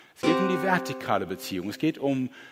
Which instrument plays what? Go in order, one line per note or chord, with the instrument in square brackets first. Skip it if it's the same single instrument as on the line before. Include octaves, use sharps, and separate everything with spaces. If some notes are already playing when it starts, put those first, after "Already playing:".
[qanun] C4 G4 F#5 A#5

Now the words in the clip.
Es geht um die vertikale Beziehung. Es geht um